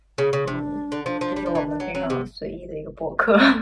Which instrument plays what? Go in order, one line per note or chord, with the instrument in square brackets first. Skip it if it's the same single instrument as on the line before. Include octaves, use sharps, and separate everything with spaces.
[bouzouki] C#3
C#3
[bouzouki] C3 [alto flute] D4
[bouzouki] D3
[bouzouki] F3 [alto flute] D4
[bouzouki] F3
G3
F3
E3
F#3
[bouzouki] F#3 [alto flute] C#4
[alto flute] C4
[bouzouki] C3 [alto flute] B3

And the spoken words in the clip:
嗯。这就是我们非常随意的一个博客。